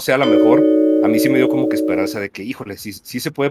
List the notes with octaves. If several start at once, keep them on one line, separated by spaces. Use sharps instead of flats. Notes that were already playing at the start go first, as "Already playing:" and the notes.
D#4 F#4 A4 C#5 D5